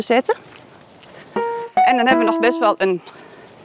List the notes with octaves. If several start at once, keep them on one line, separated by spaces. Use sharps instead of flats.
A#4
F#5
E4